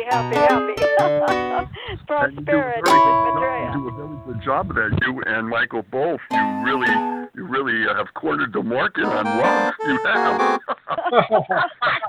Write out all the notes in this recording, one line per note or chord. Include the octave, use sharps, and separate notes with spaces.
B2 A#5
B3 D4
C4 G#4
A4 D5
D3
B3 F#4
E4 F#4 C#5
C4 D#5 A5
B3 G#4
B3 D#4
A#3 G5
A#3 B3 D4 C5 D5 D6
A4
A#3 F#4 G#4
A3 B3 C4 F#4 G#4 D6